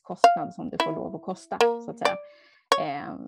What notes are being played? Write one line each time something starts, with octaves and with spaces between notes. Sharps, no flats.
F5
E4
A#3
D5
C#5